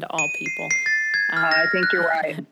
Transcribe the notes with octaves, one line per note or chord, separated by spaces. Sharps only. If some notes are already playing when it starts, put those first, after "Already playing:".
D#7
C7
C7
A6
G#6
F6
A#6
F#6